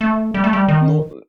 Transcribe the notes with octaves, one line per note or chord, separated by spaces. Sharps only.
A3
G3
A3
G3
D#3